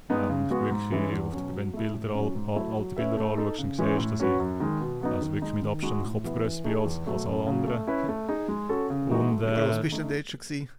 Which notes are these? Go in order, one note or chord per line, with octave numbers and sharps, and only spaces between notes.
G#3 B3 D#4
C#3
G#3 B3 F#4
G#2
E3 G#3 C#4 E4
E2
B2 F#3 C#4
F#3
A3 E4
A2
F#3 C#4
G#2
F#3 A3 E4 A4
F#3
C#4 E4 B4 E5
A3
D#4 A4
C#3
E3 G#3 C#4
A2
F#3 C#4 F#4 B4
F#2
D#3 G#3
B2
F#3 B3 D#4
D#3
G#3 D#4
D#3
G#3 D#4 F#4
A2
E3 B3 E4
E3
A3 D#4 G#4
E2
B2 F#3 A3
F#2
C#3 F#3
A3
C#4 E4 B4
A3
D#4 G#4
G#3
C#4 F#4 A4
C#3
E3 G#3 D#4 F#4
A3
E4 A4 C#5 E5
D#3
A3 D#4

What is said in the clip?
Ähm, ich bin wirklich, auf die, wenn du Bilder, alte Bilder anschaust, dann siehst du, dass ich also wirklich mit Abstand Kopfgrößer bin als, als alle anderen. Und, Wie groß äh, bist du denn dort schon?